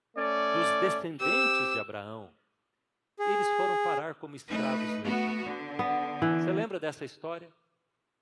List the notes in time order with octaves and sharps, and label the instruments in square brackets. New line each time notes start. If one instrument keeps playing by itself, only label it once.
[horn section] A3 C#4 D5
[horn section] C4 G4 [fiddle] E6
[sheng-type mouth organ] G#4
[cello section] A3 D#4 B4
A3 B3 F#4
D3
[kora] B3
E3